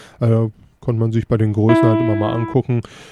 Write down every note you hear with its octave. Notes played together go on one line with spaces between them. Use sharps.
E4